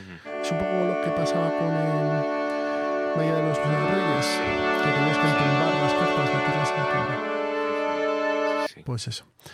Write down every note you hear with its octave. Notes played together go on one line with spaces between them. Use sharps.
A3 D4 F#4
F#3 A3 D4 F#4
G#3 D4 A4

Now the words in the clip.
Es un poco lo que pasaba con el Valle de los Reyes, que tenías que entumbar las cartas, meterlas en la tumba. Sí, sí. sí, Pues eso.